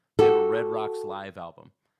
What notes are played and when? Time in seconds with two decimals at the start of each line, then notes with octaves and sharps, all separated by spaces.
0.19 F#4 G4 A4